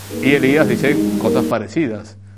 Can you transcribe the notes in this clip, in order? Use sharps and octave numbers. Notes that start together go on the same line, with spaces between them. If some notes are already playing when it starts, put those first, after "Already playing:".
A#3 D#4 G#4 B4
D#3
G#3 B3 D#4 G#4
D#3
G#3 B3 D#4 G4
G3
A#3 D#4 A#4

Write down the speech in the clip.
Y Elías dice cosas parecidas.